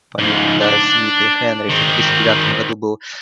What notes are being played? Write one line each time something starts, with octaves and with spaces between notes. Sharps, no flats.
G#2 F3
D4
D#3 C4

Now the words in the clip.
Помимо да, Смита и Хенри, еще в 2009 году был